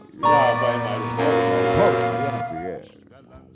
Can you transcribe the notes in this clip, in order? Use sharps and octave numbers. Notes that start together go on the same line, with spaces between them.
A#2 B3 D5 A#5 C#6
F#2 F5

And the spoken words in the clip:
No, pobre María, pobre Mariano Figueres.